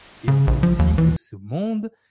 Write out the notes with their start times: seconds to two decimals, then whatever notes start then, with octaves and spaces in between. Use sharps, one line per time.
0.28 C#3
0.47 A#1
0.63 F3
0.79 D#2
0.98 E3